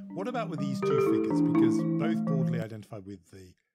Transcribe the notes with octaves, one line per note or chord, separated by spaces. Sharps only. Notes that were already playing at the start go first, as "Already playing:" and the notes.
Already playing: G3
D4
E3
G3
D3 G4
A4
G4
A3 E4
E3 D4
A3 E4
E3
A3
E3